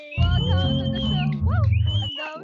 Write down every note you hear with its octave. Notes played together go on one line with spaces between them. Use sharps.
A#1 F2 B2
F#2 C#3 F3
C2 A2 A3 C4
D3 F3 G#3 A3
F2 A2
G#2